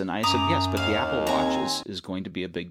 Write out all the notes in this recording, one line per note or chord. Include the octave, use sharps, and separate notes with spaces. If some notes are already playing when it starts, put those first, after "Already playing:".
F#2 A#5 D6 D#6
D#2 F5
C4 G#5 A#5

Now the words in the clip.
And I said, yes, but the Apple Watch is is going to be a big